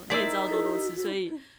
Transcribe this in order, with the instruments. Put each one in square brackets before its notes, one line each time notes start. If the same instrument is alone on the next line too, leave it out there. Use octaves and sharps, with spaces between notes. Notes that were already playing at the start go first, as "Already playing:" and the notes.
[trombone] D#4 [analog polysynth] E4 A#4 [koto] G#4 C5 D5 [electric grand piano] E6 B6